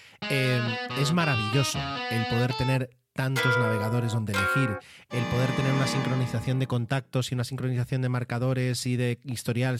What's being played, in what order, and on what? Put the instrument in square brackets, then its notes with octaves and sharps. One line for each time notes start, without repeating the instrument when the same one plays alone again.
[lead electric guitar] G#3
B3
B2
G4
D#4
C#3
B3
A4
[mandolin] A#3 B3 E4 B4
C4 C#4 F#4
[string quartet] D#3 F3 G#3 B3 G#4 D5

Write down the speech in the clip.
Eh, es maravilloso el poder tener tantos navegadores donde elegir, el poder tener una sincronización de contactos y una sincronización de marcadores y de historial,